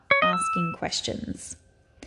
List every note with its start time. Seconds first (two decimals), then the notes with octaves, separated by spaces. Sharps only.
0.11 C#5
0.22 D#5
0.33 E6